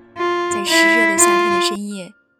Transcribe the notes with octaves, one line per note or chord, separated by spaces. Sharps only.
F4
E4
F4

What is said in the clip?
在湿热的夏天的深夜，